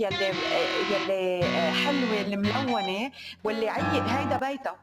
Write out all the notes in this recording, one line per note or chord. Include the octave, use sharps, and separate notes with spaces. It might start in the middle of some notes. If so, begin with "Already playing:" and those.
F4
E4 F#4
F#3 B3
A2
G5
A#3 C#4
A#1 E2 G2 E4 D5 G5 G#5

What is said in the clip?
يلي آه يلي آه حلوة الملونة واللي عي هيدا بيتها.